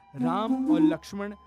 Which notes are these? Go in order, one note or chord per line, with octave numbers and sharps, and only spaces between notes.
B3
C4
D#4
D#4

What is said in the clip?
राम और लक्ष्मण